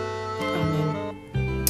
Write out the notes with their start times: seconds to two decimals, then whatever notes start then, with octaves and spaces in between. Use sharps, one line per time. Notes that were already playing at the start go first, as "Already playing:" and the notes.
Already playing: A3
0.94 G#3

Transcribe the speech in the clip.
Amen.